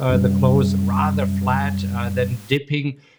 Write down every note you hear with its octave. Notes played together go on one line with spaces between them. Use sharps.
F#2 C3 G3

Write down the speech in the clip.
uh, the close, rather flat, uh, then dipping.